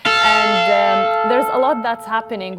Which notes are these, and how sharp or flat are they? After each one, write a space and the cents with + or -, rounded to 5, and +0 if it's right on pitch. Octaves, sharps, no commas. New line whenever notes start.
A4 -5 F5 -25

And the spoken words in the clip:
And um, there's a lot that's happening.